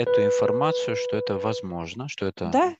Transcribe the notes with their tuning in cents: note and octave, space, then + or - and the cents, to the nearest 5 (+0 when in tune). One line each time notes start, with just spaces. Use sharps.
B4 +0